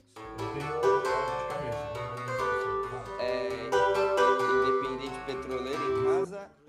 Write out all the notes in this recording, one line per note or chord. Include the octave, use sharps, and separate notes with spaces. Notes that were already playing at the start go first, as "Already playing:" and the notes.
A2
D3 E4 G4
D3 F#4 A4
A3 G4 B4
F#3 A4 C5
D3
D3
A3
B2
B2
C5
A3 G4 B4
A3
B2
G3
C3
C3
G3 G4 B4
G3 A4 C5
C3 G4 B4
C3 G4 B4
C3
A3
F#3
C3
C3
A4
C3 E4 G4
C3